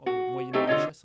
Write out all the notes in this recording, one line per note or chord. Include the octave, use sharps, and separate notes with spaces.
F#4
F#3 A3 C4 D#4 G4
D3 F4 C#5 D#5